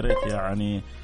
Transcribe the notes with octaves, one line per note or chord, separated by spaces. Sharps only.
C5
C6
C#5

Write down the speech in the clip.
ريت يعني